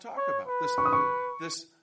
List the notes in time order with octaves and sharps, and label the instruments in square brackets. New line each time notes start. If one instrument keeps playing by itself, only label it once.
[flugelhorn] C#5
B4
[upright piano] C#6
D#6
C#6